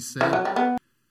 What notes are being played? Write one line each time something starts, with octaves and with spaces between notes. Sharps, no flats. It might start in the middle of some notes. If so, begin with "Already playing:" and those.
E3
F#3
G3
B3